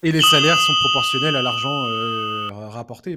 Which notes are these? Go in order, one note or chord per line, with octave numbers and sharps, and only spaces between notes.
D#6 E7 F#7 G7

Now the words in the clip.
Et les salaires sont proportionnels à l'argent euh, rapporté.